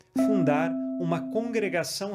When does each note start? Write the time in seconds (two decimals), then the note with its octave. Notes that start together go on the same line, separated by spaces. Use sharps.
0.16 C4 E5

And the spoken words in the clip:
fundar uma congregação